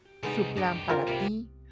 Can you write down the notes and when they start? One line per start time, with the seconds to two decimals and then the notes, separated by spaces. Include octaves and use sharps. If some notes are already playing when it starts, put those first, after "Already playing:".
0.23 C2 G3 G#3 B3 D#4
0.57 F#2 D4 G4 D#5
0.89 C4 F4 A#4
1.07 C3 G3 A#3 B3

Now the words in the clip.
su plan para ti,